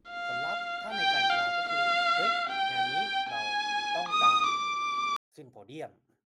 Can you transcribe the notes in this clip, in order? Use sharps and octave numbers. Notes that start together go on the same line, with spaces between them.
F5
G5
F5
F5
G5
G#5
D#6
D6